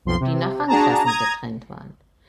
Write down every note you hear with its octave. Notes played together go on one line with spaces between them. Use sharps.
B1 F2 F3 C6
C3
D4 F#4 G#4 A5 A#5
A#5 D#6 G#6